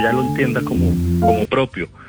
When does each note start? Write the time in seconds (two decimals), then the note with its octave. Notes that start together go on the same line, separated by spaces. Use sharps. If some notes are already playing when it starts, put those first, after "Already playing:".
Already playing: G#5
0.09 A3
0.26 D3
0.42 A3
0.58 D3
0.74 F2
0.90 F2
1.05 F3
1.22 A3 F5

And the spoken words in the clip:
ya lo entienda como, como propio,